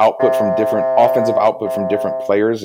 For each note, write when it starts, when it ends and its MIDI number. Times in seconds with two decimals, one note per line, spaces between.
0.20 1.55 48
1.65 2.35 48